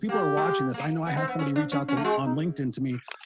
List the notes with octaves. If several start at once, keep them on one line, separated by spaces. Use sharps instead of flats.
A#3 G4
A3
G#3
A#3
B3
C4
B3
C#4
D4
C#4
C#4
A3
G#3 F#4
D#4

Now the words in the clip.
people are watching this. I know I had somebody reach out to on LinkedIn to me